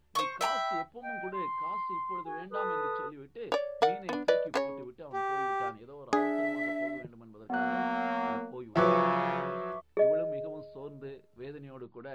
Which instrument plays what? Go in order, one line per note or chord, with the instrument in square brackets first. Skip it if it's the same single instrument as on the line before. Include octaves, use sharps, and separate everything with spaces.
[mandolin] C5 C#6
E5 G5 A#5 B5
[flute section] D#5 G5
C6
F#4 G#4 G#5
A4 B4 D#6
[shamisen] C#5 D5
A#4 D5 F#5
B3 D4
B4 D5 D#5
C#3 C4 C#5
[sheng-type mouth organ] G4
[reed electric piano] D4 [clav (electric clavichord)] G#4 [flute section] E5
[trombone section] F#3 A#3 [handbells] B3 F#6
[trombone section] C#3 [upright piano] F3 F#3 B4 [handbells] E5 C#6 D6
[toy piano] G#4 D#5